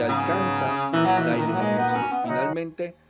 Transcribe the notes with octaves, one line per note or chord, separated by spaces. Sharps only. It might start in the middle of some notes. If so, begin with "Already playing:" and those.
Already playing: G#2 F#3 B3 D#4
C#3
A#2 E3 A#3 D#4 F#4 B4
F#3
E3
C#3
D#3
E3
F#3
G#3
B3
B3
C#4
B3
E4
C#3 F#3 C#4 D#4 F#4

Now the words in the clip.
alcanza la iluminación. Finalmente,